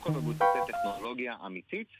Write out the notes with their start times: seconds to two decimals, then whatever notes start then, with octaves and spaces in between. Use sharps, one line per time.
0.08 D#3
0.40 B4 F5 G5 B5 C#6
0.73 F5